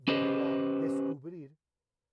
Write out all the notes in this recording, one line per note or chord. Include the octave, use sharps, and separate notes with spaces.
C#4 G4 B4 C5 D#5